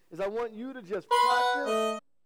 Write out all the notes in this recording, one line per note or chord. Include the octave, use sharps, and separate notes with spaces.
B4 B5 C6
F#5
A3 D#5